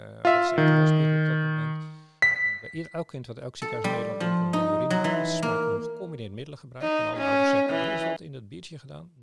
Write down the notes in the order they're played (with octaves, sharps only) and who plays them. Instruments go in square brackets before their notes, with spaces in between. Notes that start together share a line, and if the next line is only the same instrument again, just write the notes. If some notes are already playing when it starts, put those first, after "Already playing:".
[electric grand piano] F4 E5
D#3
B6
[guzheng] A4
G3
F3
D#4
F#3
E3
A#3
[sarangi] D#4
C#4
E3